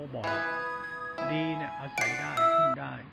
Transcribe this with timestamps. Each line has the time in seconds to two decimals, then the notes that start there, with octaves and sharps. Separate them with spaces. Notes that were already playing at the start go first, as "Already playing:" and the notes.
0.24 E3 B4 D#6 G#6
1.18 E4 G#5
1.98 D5 F#5 C7 D7
2.37 E4 E5 E6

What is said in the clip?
บ่อยดีเนี่ยอาศัยได้พึ่งได้